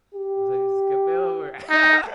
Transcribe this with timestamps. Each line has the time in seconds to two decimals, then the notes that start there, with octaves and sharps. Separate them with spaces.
0.15 G4
1.70 D#4